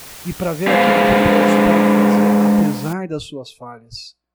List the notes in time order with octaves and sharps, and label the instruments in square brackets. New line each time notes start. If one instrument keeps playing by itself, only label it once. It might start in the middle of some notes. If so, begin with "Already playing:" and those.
[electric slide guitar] G#3 D4 G#4 B4 C5 F5